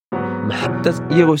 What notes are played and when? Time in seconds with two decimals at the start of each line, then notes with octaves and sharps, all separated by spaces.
0.12 G#2 F#3 B3 F#4
0.61 E2 B2 F#3
1.10 E3 B3 F#4 B4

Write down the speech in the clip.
Iyagoo